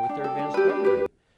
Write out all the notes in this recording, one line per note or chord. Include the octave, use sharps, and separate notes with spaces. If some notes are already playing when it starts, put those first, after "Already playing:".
Already playing: G5
D4
A4
D4
G4 B4
D4
G4 B4